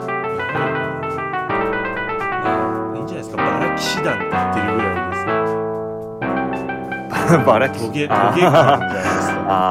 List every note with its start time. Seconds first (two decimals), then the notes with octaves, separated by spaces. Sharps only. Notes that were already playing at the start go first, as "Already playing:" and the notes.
Already playing: C3 F#3 A3
0.08 G4
0.24 A4
0.39 B4
0.49 C5
0.55 C3 D#3 A3 B4
0.66 C5
0.75 B4
1.03 A4
1.18 G4
1.33 F#4
1.49 A2 G3 D#4 G4
1.61 A4
1.73 B4
1.85 C5
1.97 B4
2.09 A4
2.21 G4
2.32 F#4
2.44 A2 F#3 B3 E4
3.38 D#2 D#3 G3 C4 D#4 G4
3.61 G4
3.86 B4
3.97 A4
4.09 B4
4.20 A4
4.32 F#2 F#3 B3 C5
4.57 B4
4.68 A4
4.79 G4
4.96 F#4
5.12 G4
5.26 A2 E3 A3 E4 E5
6.22 C2 C3 F#3 G5
6.37 G5
6.53 A5
6.69 G5
6.92 G5
7.16 G2 D#3 A3 A5
7.32 F#5
7.39 G5
7.63 G5
8.10 C3 F#3 B3 D#4
8.57 F#5
8.81 F#5
9.04 G2 D#3 F#3 B3 E4 G5
9.29 G5